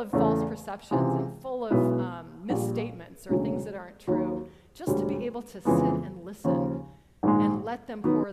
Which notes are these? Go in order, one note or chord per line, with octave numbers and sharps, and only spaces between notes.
E2 C#3 E3 A3
C#2 C3 E3 G#3
B1 B2 G#3 B3 E4
A#1 A#2 G3
E1 D2 C#3 F#3
D#2 D#3 F#3
E1 D2 D3 G3
F2 C#3 E3 G#3 B3
D#2 C#3 F3
A#1 G#2 D#3 G#3
D#3 F#3 B3